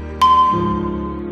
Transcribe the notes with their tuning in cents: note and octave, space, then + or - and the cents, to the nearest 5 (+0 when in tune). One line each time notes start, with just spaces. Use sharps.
C6 -25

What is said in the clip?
grieve.